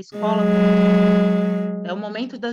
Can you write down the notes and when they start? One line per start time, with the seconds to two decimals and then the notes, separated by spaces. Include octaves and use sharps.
0.17 F#3 G#3